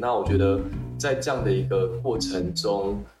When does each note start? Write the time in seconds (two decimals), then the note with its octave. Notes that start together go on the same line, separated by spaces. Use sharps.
0.26 F#2
0.58 D4
0.73 B1
1.39 C3
1.75 B2
2.15 C#4
2.39 E3